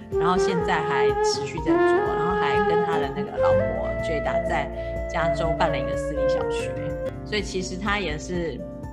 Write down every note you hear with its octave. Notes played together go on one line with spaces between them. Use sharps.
G4
G4
A#4
G#4
E4
F4
G#4
C5
E5
E5
E5
E5
C#5
C5
A#4
C5